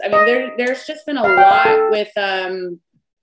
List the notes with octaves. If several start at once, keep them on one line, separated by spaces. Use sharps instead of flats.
D#5
F5
G5
F5
A4